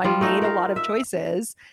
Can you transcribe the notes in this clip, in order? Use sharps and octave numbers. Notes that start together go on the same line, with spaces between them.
F3 G3 F4
A3 D#4
A#4 F5
E5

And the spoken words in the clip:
I made a lot of choices